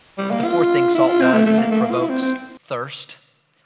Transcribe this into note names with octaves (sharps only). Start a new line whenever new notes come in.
G3
A#3
F4
E4
F4
C4
A3
A3
A#3
A3
A#3
F4
E4
C4
C4